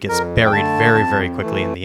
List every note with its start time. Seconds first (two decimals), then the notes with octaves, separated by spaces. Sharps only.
0.09 F2 A#4
0.46 G5
0.52 D3 A3 A5
0.96 F2
1.40 E3 A3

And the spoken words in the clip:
gets buried very very quickly in the